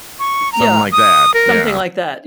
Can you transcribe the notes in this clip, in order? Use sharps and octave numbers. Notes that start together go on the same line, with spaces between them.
C#6
A#5
D#6
A#4